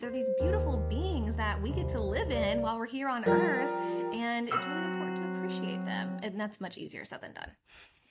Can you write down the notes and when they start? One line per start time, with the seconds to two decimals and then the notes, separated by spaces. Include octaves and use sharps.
0.02 C5
0.39 D#2
1.68 C2
2.32 D5
3.26 F3 G3 A#4
4.52 F#3 C4 F#4 F#5 E6